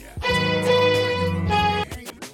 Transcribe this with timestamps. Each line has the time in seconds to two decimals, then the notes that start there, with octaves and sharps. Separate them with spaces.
0.25 G#2 D#3 F#3 B4
0.66 B4
1.09 F#2
1.14 E3
1.52 G#4